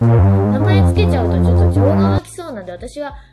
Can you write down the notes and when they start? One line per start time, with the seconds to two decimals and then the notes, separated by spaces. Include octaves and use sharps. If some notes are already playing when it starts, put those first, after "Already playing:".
0.01 A#2
0.19 F2
0.23 G2
0.45 G#2
0.60 G#2
0.74 G2
0.81 F2
0.96 F2
1.76 G2